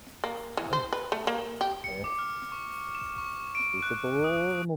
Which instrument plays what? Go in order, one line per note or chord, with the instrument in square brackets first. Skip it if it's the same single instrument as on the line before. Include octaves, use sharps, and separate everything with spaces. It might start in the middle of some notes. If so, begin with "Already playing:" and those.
[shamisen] A#3
E3
C5
B4
A3
A#3
G4
[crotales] C#7
D6
F6
C#6
E7
C#6
D7
F#6
D#6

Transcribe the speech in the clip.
Caro? Isso eu tô no